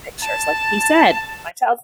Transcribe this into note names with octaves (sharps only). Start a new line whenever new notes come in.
A5